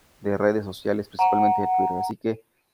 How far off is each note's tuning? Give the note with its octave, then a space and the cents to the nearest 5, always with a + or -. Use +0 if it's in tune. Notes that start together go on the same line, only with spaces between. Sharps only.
F#5 +0 A#5 +0